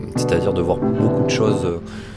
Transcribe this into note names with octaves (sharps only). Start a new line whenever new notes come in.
B2 D3
A2 C3
B2 D3
C3 E3
B2 D3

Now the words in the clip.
c'est-à-dire de voir beaucoup de choses euh,